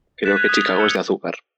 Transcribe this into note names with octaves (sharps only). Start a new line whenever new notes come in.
F#6 A6 B6 E7
F6 F#6 G#6 D#7 F7
D#6 F6 E7 F7 G7
F6 G6
E6 F#6 G6 C#7 E7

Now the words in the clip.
creo que Chicago es de azúcar.